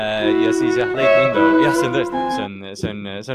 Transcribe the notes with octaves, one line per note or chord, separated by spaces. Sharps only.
E4 F#4
F#4
C#5 E5
E4 B4
F4
C4 G#5